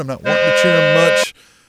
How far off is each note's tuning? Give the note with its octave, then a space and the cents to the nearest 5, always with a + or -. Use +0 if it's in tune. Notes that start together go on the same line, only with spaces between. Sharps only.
G#3 -30 C5 +0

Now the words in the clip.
I'm not wanting to cheer him much,